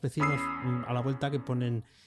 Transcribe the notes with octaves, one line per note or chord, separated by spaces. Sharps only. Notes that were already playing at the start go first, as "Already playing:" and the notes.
E2 C#4 B5 D#6 E6 C7